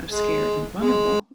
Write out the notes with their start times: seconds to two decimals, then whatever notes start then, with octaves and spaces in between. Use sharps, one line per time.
0.11 G#3
0.81 G#3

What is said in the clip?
of scared and vulnerable,